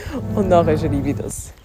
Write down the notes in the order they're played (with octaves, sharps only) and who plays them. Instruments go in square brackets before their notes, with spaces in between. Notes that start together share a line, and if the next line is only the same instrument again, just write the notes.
[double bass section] B1 G#2 E3 F#3 A3